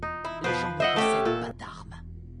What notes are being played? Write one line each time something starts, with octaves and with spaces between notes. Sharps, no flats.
D#4
E4
B2 F3 B4 C5
C5 D#5 E5 F#5
A3 C#4 G4 A4 E5
A#2 A4